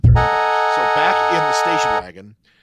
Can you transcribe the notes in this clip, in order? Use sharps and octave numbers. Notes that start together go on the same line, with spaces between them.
A4 D#5 F#5 G#5 A#5